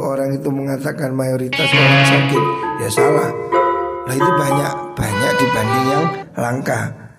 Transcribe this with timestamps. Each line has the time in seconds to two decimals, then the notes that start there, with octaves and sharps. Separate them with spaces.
1.53 C#4
1.73 C#3 E3 F4
2.35 F4 A4
2.63 D#4
2.97 F4 F#4 G#4 A#4 F5
3.52 F4 G4 A4 C5 F5 E6
4.20 D#4 F4 C#5 C#6 D#6
4.51 G#5 D6
5.09 B4
5.66 G4